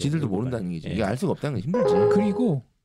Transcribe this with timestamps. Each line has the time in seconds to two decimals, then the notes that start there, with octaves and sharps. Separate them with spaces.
1.74 B4
1.80 C5
1.85 G#4
1.91 G#5
1.96 G#4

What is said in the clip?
지들도. 모른다는 얘기죠 예. 이게 알 수가 없다는 게 힘들지 그리고